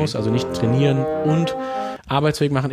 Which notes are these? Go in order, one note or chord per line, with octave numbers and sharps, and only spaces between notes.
C3
F2
F2
D#3
D#3
D#3
F#2
C4
C4
C4
G#3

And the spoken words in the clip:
muss, also nicht trainieren und Arbeitsweg machen.